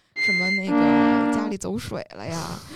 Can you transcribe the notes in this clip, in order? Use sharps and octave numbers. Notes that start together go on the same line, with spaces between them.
C7
A#3 D4